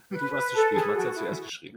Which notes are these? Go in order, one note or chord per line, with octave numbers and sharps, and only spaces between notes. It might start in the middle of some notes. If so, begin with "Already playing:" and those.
B4
B4
A4
G#4
F#4
E4